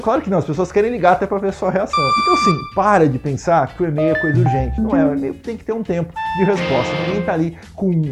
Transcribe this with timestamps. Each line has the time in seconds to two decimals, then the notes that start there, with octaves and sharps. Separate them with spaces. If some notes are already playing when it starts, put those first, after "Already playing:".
1.93 D6
3.98 D#5
4.15 A6
4.34 B2
4.46 G5
4.59 C2
4.78 A3
4.93 C#4
6.16 A5
6.57 F2 D#3 C5